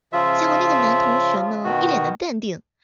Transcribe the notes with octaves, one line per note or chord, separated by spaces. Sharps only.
C#3 F3 F4 E5
B2 D#3 F#4